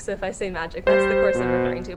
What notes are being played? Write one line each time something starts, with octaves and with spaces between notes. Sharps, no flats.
G3 C5
B2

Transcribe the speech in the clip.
So if I say magic, that's the course I'm referring to.